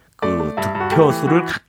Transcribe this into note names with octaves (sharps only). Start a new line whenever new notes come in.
A3 D5
A3
G2 E5
G2
F#4
A3 G4
E3
E3 F#4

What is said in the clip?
그 득표수를 각